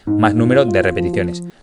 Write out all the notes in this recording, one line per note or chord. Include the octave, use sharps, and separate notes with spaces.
G#2
G#2
F4
F4
F4
F4
F3
F3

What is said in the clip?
más número de repeticiones.